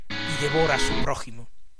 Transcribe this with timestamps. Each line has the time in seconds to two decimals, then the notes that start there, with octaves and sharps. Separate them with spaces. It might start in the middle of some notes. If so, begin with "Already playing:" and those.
0.11 G#2 B3 C#4
0.53 D4 E4 B5
0.71 C4 G#4 A#5
0.90 C3 G3 A3 B3 E4